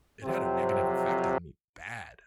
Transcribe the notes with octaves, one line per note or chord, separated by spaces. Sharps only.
F2 C3 F#3 C4